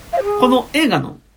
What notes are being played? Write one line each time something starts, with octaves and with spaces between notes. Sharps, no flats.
F5
C#5
G#4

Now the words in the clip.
この映画の